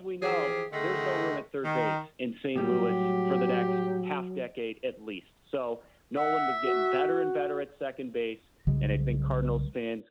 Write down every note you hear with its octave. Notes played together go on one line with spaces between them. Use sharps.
E3 F3 G4 G#4
D3 D#3 G#3 A3
D#3
A2 F#3 G3 G4
E5 F#5
F#4
B1 C#3 G3 G#3